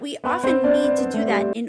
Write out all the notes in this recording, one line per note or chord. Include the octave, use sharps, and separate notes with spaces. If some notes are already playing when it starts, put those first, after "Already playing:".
B3 B4
C4 C5
D4 D5
D4 D5
B3 B4
A3 A4
G3 G4